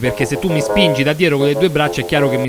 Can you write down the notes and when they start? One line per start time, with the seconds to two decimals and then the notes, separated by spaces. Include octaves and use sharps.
0.05 G#2
0.19 F2
0.34 F2
0.49 G#2
0.59 A2
0.69 G#2
1.40 A2
1.55 A2
1.86 F2
2.01 F2
2.15 A2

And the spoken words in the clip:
Perché se tu mi spingi da dietro con le due braccia, è chiaro che mi